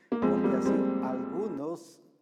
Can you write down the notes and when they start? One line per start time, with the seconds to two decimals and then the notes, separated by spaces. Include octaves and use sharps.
0.12 A#3
0.22 F2 G#3 C4
0.36 C4
0.44 G3 A#3
0.65 G3 G#3 C4